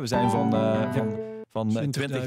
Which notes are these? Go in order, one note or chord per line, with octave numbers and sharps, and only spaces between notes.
G3 A5
G5
C#3 F#5
G3 E5
B2
A3
A3